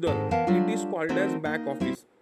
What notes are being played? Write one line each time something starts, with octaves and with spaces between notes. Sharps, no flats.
G#2 D#3 C4 A4
E3 B3 A#4 F5 F#5 A5
F#3 G3 D4 F4 A4
D#3 A3 C4 D#4 F#4 A4
A#3 D#4
G3 C4 E4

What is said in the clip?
done it is called as back office